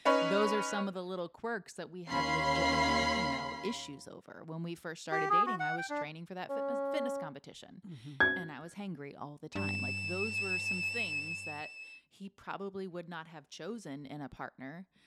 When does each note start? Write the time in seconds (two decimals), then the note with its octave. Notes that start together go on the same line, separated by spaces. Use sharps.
0.05 C#4 D#4 B4 C#5
2.07 D#2 C#4 F5 B5 C6 C7
5.12 G4
5.30 G#4
5.46 F#4
5.60 F#5
5.78 G5
5.90 D4
6.49 C#4
8.20 G#6
9.55 G2 E7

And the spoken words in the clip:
those are some of the little quirks that we had legitimate, you know, issues over. When we first started dating, I was training for that fitness fitness competition mm-hmm. and I was hangry all the time. Like those were some things that he probably would not have chosen in a partner,